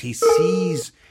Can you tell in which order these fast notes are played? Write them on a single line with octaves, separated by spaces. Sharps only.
A#4 A4 G#5